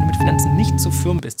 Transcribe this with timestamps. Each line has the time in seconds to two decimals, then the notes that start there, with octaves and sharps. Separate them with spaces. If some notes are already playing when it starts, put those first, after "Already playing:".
Already playing: E2 G2 G#5
0.20 C#3 A5
0.66 F2